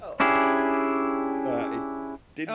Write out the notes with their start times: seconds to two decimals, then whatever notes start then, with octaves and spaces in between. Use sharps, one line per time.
0.20 C#4 D4 E4 G4 G#4